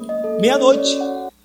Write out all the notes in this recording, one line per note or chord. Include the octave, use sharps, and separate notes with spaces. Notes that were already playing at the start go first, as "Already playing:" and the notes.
Already playing: A#3
D#5
A4
C#4 C#5
D5
C#5
F#4
F#5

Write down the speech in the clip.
Meia-noite.